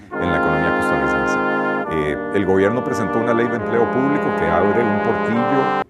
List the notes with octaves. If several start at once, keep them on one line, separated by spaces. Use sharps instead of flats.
D#3 G#3 C4 F4
G2 D#3 A#3 D4
G2 F3 G#3
D3 G3 C4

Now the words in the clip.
en la economía costarricense. Eh, el gobierno presentó una ley de empleo público que abre un portillo